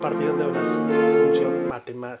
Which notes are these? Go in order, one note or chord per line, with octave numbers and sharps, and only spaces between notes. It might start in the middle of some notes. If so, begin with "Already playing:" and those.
Already playing: F3 A3 C4
D#3 A#3 C#4 D#4 F#4
F4 A4
F3 C4